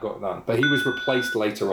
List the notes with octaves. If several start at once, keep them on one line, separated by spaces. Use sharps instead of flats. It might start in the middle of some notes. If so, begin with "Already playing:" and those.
F#6